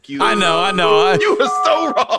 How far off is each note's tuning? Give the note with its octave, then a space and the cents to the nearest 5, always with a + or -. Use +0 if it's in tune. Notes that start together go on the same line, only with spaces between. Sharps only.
F4 -25 G#4 +0 D#6 +0
G#4 +20 C6 +0
F#5 +0 D6 +0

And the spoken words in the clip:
Q. I know. I know. I, you were so wrong.